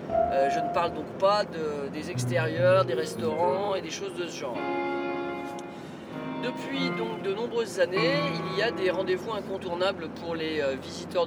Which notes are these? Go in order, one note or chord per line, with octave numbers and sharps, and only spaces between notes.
E5 F5
B2
C#5
B2
G#4
F#4
A#4
A2
C5
G#4
C#4 F4 G#4
D#3 C4
F3
E3 C#6 D7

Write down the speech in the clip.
Euh, je ne parle donc pas de- des extérieurs, des restaurants et des choses de ce genre. Depuis donc de nombreuses années, il y a des rendez-vous incontournables pour les euh, visiteurs